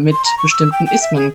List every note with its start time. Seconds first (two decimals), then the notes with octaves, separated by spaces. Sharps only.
0.12 C6
0.25 A#5
0.38 C#6
0.51 E6
0.72 G5
0.86 G5
1.02 E5
1.16 G#4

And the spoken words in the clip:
mit bestimmten Ismen